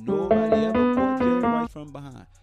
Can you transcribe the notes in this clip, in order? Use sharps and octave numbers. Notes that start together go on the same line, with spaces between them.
G3
A3
A3
B3
C4
B3
A#3